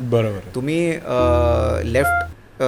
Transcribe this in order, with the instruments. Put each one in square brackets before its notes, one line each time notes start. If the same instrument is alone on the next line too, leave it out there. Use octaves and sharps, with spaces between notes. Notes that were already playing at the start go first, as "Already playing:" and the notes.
[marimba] E2
[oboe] F5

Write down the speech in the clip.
बरोबर तुम्ही लेफ्ट